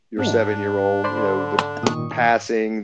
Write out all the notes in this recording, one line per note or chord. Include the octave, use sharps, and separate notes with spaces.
G#2 D4
D3 C5 D5 B5 C6
A#2 D#3 C#6 D#6